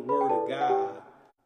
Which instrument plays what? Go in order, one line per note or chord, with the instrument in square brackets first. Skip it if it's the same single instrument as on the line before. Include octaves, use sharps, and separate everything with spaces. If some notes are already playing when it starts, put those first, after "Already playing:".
Already playing: [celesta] D4 G4
B4 B5
G5
E4 A4 B4 D5 A5
F#5
G4 G5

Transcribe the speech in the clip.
word of God